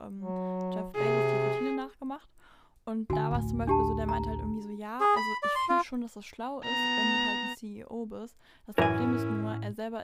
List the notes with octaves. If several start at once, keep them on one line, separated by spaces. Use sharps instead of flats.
F#3
C3 G#4
D3 F#4 G#5
A1 D2
D4 G4 A5
A#5
G#4
B5
D5
C6
F4
B3 A#5
F#2 A2 E3 C#4 E4 A#4 G#5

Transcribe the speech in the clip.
ähm, Jeff Bezos die Routine nachgemacht. Und da war es zum Beispiel so, der meinte halt irgendwie so, ja, also ich fühle schon, dass das schlau ist, wenn du halt ein CEO bist. Das Problem ist nur, er selber